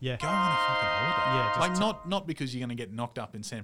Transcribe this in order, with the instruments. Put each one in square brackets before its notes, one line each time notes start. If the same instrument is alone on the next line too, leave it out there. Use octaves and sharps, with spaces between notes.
[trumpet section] D#4 C5 D#5 F5 C6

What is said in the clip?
Yeah. go on a fucking holiday. Yeah, just like t- not not because you're going to get knocked up in San